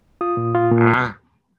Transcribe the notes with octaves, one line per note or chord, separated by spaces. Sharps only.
F4 D#6
A#2
F4
A#2